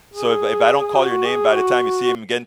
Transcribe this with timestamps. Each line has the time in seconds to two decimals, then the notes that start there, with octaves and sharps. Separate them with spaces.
0.13 G#4
0.98 F#4
1.26 G#4
1.53 F#4